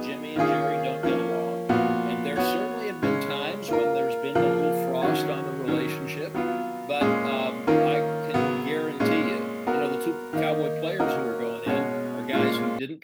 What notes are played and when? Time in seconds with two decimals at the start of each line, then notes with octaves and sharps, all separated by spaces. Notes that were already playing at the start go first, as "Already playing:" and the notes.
Already playing: F#3 B3 D#4 G#4
0.36 D#3 A#3 C#4 F4 G#4
1.03 F3 A#3 C#4
1.69 A#2 F3 B3 F#4
2.36 B3 F#4 C#5
3.02 C#3 G#3 C#4
3.68 A#3 F4 A#4
4.35 C#3 F3 A#3 F4 A#4
5.01 D#3 F#3 C#4 F#4 C#5
5.68 D#3 F#3 C#4
6.34 F#3 B3 F4
7.01 A#2 G#3 C#4 G#4
7.67 D#3 A#3 C#4 F4 A#4
8.34 C#3 F#3 B3
9.00 A#2 G#3 C#4
9.67 B3 F#4 A#4
10.33 D#3 A#3 D#4
10.99 A#3 C#4 F#4 A#4 D#5
11.66 B2 G#3 C#4 F#4 C#5
12.33 A#2 G#3 C#4 F4